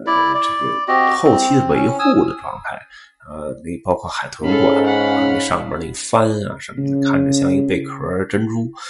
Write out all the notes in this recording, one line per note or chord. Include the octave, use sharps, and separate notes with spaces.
E4 D5
D5
C4 F#4 G4 D#5
C4
C#4
G#5 D#6 E6
G#2 C#4 A4 F5 B5
F5 F#5 B5
C#3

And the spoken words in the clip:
这个后期的维护的状态，呃，那包括海豚馆。啊，那上面那个帆啊什么的，看着像一个贝壳珍珠，